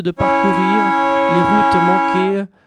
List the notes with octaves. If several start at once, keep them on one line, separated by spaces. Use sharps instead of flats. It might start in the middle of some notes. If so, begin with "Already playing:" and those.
C#4 E4 C#5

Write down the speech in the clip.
de parcourir les routes manquées